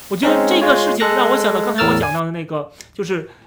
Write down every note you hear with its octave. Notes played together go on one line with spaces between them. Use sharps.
G#3 C4 C#4 D#4
G#3 F4 C#5
G#3 A4 F#6 A#6
E2 A2 A#4 E6 F6 A6
G#5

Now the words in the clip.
我觉得这个事情让我想到刚才我讲到的那个，就是